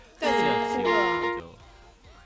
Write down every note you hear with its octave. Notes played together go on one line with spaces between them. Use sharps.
A#3 G#4
F4 A#4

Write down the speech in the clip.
但你们哭了啊我！就